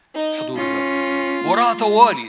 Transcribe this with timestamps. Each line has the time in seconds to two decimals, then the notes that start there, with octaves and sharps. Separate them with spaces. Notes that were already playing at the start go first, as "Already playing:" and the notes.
0.15 D#4 D#5
0.56 C#4 F4
1.44 A#3
1.78 G#3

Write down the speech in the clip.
حضور الرب. وراها طوالي.